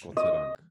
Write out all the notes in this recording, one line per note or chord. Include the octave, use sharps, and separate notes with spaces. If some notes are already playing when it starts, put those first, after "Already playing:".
D#5